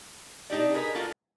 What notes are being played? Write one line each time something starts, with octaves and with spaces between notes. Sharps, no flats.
D4 D#4 G4 D5
G#4 A#4 B4 D#5
A#3 F4 F#4 A4